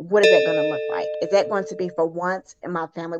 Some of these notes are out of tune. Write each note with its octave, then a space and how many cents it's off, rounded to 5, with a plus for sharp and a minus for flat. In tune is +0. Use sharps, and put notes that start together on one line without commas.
A4 +10 D#5 -35